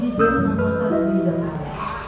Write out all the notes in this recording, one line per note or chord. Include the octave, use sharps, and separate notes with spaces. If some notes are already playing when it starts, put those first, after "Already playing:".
C2 C#4 D#6 E6 G6
F#2 E3 G3
B4 F6
E4 F#4 D#5 E5